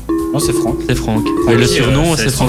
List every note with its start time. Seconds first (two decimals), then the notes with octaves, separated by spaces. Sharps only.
0.09 E4
0.42 F4
0.57 E4
1.15 D4
1.26 E4
1.37 F4
1.53 G#4